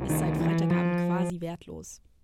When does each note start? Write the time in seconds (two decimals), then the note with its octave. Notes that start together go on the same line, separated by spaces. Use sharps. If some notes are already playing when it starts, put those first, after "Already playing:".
Already playing: C#2 C3
0.10 D#3
0.40 E3
0.71 F3